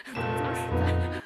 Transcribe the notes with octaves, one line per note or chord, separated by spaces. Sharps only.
F1 A#2 A4 E7
F2 B3 D#4